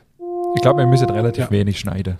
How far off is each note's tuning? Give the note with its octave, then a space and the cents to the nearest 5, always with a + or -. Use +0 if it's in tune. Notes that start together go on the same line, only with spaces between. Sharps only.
F4 +5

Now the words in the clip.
ich glaube, wir müssen relativ ja. wenig schneiden.